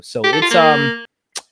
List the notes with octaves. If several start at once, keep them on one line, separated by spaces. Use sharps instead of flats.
G4
A4
F4
A#3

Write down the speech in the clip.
So it's um,